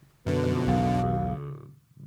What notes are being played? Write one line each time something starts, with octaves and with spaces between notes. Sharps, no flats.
F#2 B2 D3 B4
B1 E2 F5